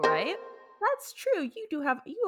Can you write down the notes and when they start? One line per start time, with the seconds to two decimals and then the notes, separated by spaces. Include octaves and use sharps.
0.04 A#4 C5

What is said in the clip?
right? That's true. You do have you